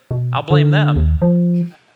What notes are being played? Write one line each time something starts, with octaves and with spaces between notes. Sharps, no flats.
B2
D3
D#2
F3